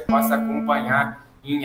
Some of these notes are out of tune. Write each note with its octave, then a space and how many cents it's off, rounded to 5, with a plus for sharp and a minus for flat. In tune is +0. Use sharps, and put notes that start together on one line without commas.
A3 +30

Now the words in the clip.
possa acompanhar em